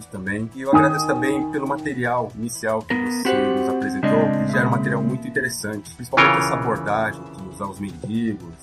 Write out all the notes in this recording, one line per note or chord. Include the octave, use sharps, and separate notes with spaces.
D#3 G#5 D#6
B3 A#4
C4 F#4 G4 C5 F#5
C#3 G#3 C4 D4 D5 D#5
A#3 E5
C#3 E3 F4 A#4 C#5 G5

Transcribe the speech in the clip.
também. E eu agradeço também pelo material inicial que você nos apresentou. Ele já era um material muito interessante, principalmente essa abordagem de usar os mendigos.